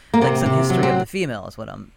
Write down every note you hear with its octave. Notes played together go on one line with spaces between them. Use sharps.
A#3
C3 C4
C3
F#3
C4